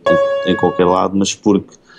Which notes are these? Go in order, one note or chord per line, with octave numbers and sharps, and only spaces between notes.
C#5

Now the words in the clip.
em, em, qualquer lado, mas porque